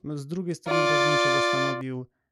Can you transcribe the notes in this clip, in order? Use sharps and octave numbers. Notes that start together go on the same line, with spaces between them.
F4 D5